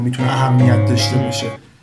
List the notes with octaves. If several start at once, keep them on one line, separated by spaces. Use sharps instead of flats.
A#2 G3 C4 D#4
G#2 C#3 G#3 C#4
C#3 G#3 C#4
G#3 C#4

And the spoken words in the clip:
می‌تونه اهمیت داشته باشه.